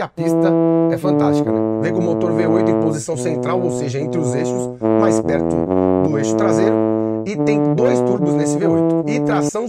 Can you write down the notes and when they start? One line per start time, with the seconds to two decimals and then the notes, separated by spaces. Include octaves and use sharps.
0.19 E3
1.03 D3
1.46 A2
3.14 B2
3.98 B2
4.81 A2
5.24 E2
5.67 F#2
6.09 A2
7.35 D3
7.76 B2
8.19 D3
8.61 E3
9.03 D3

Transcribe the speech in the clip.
a pista é fantástica, né? Vem com o motor V8 em posição central, ou seja, entre os eixos, mais perto do eixo traseiro, e tem dois turbos nesse V8 e tração